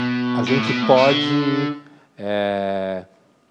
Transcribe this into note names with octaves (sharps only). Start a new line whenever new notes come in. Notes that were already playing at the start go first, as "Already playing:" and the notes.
Already playing: B2
B2
A2
B2
A2
B2
D3